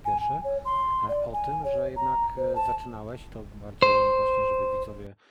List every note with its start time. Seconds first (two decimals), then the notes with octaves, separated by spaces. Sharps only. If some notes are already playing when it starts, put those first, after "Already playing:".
0.05 G#5
0.20 G#5
0.44 C#5
0.65 C6
1.09 D5
1.33 G#5
1.65 C#5
1.96 A#5
2.38 C5
2.55 A5
3.82 C5